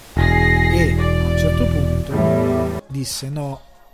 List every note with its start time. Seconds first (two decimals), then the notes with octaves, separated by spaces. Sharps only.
0.17 E1 G#4 A#6 C7
0.97 D5
2.10 E2 A2 G3